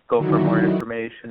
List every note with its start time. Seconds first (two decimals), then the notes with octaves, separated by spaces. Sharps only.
0.16 D3 D#3 F#3 D#4 E4 F#4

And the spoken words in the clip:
go for more information